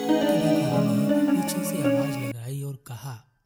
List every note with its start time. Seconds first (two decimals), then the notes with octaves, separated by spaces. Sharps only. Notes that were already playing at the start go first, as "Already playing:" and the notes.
Already playing: E3 A3 C#4 G#4 B4 F#5 G#5
0.09 D#4 D#5
0.21 D4 D5
0.72 E3 G#3 C#4
1.09 D4 D5
1.28 C#4 C#5
1.47 D4 D5
1.84 C#4 C#5